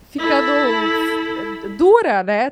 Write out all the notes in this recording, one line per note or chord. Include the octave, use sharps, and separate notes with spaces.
E4 A4